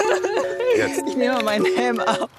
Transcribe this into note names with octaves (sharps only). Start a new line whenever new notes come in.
F#4
C#5
C#4
C#5
F#4
C#5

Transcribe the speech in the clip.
Jetzt. Ich nehme mal meinen Helm ab.